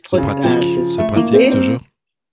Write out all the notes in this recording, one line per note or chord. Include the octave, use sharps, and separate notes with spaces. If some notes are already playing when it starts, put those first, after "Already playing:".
C#3
F3
A3
A#3
C4
C4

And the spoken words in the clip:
pratique, se pratique toujours